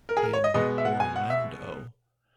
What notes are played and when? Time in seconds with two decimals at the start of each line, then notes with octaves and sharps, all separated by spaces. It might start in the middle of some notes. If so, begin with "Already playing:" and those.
0.09 A#4
0.17 G#4
0.23 A#4
0.33 C#5
0.44 D#5
0.54 B2 G#3 B3 D#5
0.78 E5
0.85 F#5
1.00 G#5
1.16 F#5
1.30 E5